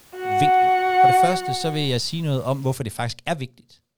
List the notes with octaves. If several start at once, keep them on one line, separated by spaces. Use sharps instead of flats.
F#4 F#5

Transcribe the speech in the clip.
vinkler. For det første, så vil jeg sige noget om, hvorfor det faktisk er vigtigt.